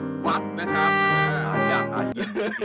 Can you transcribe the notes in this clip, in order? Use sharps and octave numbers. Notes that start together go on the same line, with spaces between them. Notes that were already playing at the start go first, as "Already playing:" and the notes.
Already playing: G2 D#3 G3 C4
G#2 G3 A#3 D#4
G2 D#3 G3 G4
D#2 D#3 G3 A#3
A#2 G#3 C#4 G4
A#2 G3 C4 D#4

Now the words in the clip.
วัดนะครับอ่าอ่านยากอ่านเย็นจ